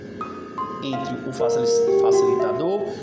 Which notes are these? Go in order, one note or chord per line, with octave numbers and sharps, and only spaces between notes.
D#6
C6
F5
A#4
G4
F#4
E5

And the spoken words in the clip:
entre o facilitador,